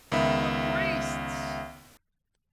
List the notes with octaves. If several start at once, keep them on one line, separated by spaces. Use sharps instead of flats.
C#2 D#3 B3 E5 B5